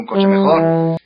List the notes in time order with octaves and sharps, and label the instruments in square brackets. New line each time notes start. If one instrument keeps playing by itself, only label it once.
[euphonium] G3
E3